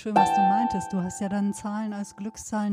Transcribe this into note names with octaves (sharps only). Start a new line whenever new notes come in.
G5 A5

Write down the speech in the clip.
schön, was du meintest. Du hast ja dann Zahlen als Glückszahlen